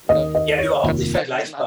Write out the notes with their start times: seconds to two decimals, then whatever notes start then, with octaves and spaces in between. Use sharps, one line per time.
0.09 D#2 D#3 A#3 D#5
0.35 D#5
0.59 C#5
0.83 F1 D#2 D#3 A#3 F4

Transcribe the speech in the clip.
Oder ja, überhaupt nicht vergleichbar.